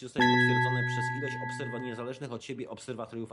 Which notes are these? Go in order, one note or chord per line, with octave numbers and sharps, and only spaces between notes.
B2 A5 G#6 B6